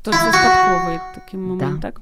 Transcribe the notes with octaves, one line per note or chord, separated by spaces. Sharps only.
E4
F#4